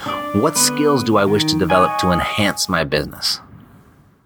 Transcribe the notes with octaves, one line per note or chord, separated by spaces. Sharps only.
D4 D5
D3 B3 B4
D#3
C#5 D#5 F#5 G#5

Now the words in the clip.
what skills do I wish to develop to enhance my business?